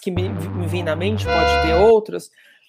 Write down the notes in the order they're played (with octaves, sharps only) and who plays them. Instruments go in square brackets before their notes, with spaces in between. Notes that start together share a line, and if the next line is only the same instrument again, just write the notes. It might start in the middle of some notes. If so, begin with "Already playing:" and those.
[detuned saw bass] G2
[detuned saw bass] D2 [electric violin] B4 F5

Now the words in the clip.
que me, me vêm na mente, pode ter outras,